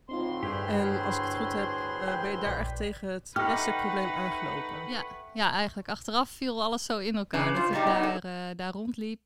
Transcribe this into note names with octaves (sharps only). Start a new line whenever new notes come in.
D2 A2 C4 D#4 F4 C6
G2 D4 G4 G#4 B4 C5
G5
A#1 D5 B6
A3 D#4 G4 B4 F#5 G5 F6
C#3 D4 B4 G#5
F4 C5
G3 D4 D#4 F#4 G4
B3 D#4
A4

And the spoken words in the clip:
En als ik het goed heb, uh, ben je daar echt tegen het plastic probleem aangelopen? Ja, ja, eigenlijk. Achteraf viel alles zo in elkaar dat ik daar, uh, daar rondliep.